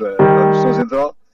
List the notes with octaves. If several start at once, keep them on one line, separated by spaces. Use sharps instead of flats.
D#3 G3